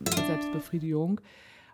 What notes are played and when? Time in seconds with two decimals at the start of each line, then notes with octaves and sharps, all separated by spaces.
0.06 E5
0.12 F4
0.17 D4